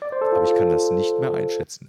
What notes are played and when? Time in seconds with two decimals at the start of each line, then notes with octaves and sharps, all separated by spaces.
0.02 D5
0.12 C5
0.21 A4
0.32 F4